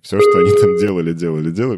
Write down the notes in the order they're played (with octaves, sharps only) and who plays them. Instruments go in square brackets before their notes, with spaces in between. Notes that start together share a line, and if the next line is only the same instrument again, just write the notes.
[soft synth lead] G#4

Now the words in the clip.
Все, что они там делали, делали, делали.